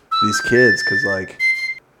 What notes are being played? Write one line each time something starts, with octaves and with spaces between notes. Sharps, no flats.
E6
G6
A6
C7
C7